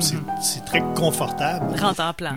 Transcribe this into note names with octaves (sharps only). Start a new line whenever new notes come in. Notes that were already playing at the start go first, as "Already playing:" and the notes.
Already playing: G2 D#3 G3 F#5
G5
E2 B2 G#3 B3 F#5
G5
G5
F#5
F#5
C2 C3 D#3 G#3 C#4 F5